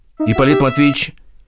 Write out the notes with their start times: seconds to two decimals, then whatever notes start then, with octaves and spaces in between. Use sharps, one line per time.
0.19 D#4 E5
0.35 F#4
0.50 G4